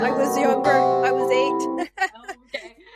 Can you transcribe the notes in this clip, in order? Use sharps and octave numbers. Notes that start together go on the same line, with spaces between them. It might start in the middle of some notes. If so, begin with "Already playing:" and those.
Already playing: F#2 D#3 A3 B3
B2
C4
C3 F#4
C4
E4
C4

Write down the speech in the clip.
I was younger. I was eight. Oh, okay.